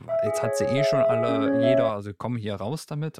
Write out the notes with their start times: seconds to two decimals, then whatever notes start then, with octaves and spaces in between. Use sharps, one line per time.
0.09 E5
0.26 G#4
0.43 C#5
0.61 G#4
0.77 E5
0.95 E5
1.12 G#4
1.28 C#4
1.46 C#5
1.63 E5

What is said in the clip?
jetzt hat sie eh schon alle, jeder, also komm hier raus damit.